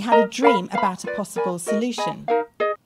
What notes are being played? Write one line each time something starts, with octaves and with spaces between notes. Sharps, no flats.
A#4 D#5 A#5
A#4 F5 B5
B4 F5 B5
F4 B4 D5
A#4 D5 G#5 B5
F#4 A#4 D#5
G#4 D#5 G#5 B5
D#4 A#4 F5
G#4 D#5